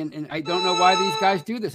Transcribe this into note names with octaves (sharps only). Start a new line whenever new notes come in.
A4 E6